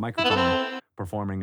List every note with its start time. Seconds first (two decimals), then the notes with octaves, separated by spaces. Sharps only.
0.18 E4
0.24 B3
0.30 A4
0.36 C4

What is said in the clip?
microphone performing